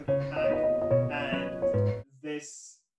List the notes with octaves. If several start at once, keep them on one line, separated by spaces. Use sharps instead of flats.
C#3 C#5
D#5
C#5
B3 D#4 B4 D#5
D#5
D#5
B2 C#5
F#3 C#4 B4
C#5
G#2 B4